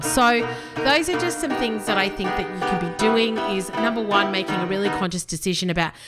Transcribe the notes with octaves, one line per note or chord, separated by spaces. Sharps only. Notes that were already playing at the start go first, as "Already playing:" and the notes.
B2 A#3 D#4 A#4
B2 A#3 D#4 A#4
B2 A#3 D#4 A#4
B2 A#3 D#4 A#4
G#3 B3 D#4 G4
G#3 B3 D#4 G4
G#3 B3 D#4 G4
G#3 B3 D#4 G4
G3 B3 E4 G4
G3 B3 E4 G4
G3 B3 E4 G4
G3 B3 E4 G4
D#3 G3 B3 D#4
D#3 G3 B3 D#4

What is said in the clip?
So those are just some things that I think that you can be doing is number one, making a really conscious decision about